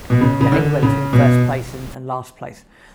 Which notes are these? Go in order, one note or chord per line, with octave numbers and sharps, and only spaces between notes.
B2
C#3
C#3
D3
C#3
B2